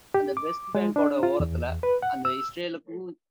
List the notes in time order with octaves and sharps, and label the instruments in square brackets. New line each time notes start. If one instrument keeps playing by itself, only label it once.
[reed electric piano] G4
D6
G#3
D4
F4
E2
B4
F#5
E6